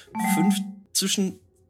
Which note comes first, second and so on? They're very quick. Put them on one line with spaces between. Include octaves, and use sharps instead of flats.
A3 F#3 G3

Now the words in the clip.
fünf, zwischen